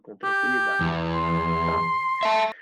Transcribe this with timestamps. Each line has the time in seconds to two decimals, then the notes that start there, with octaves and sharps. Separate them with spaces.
0.24 G4
0.81 E2
1.15 C6
2.23 E5 A5